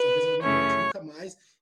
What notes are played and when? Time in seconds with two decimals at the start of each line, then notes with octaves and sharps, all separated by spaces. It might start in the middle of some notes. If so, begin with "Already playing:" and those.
Already playing: B4
0.42 F#2 C#3 A3 C#4 E4 C#5